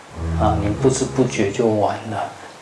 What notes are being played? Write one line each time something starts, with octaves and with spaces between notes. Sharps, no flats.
E2
C#2